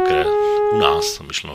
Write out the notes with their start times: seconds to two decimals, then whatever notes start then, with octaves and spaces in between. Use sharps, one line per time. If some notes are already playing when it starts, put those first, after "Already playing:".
Already playing: F#4
0.24 G#4